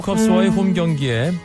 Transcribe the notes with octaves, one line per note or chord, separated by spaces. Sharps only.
A3